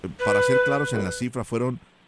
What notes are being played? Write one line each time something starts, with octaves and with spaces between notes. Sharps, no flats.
B4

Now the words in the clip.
para ser claros en la cifra, fueron